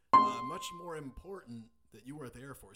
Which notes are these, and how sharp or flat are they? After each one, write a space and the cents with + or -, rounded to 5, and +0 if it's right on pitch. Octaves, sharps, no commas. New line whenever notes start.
C6 +0